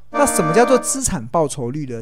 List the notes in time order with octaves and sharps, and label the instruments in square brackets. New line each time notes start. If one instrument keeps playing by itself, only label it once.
[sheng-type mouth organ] A#3 D4 D#4 D5